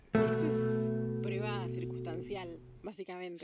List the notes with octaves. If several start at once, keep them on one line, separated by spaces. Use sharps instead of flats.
B2 A3